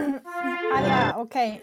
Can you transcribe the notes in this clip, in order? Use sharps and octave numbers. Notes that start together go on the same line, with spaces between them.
F4
E2 G2 C3 C5 A6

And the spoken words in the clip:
ah ja, okay.